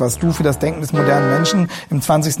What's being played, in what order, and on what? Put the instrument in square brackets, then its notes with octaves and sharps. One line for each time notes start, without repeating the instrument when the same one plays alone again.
[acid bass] D2
[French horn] G3 [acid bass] G#3 [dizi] D#4 [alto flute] B4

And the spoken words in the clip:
Was du für das Denken des modernen Menschen im 20.